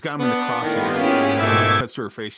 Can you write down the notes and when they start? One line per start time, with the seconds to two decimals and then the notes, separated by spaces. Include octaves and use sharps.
0.19 B3 D4
0.63 A2 D#3 A#3 B3 F4
0.98 G#2 C#4 E4 G4 G#4
1.40 B2 D#3 A3 E5 D6 G#6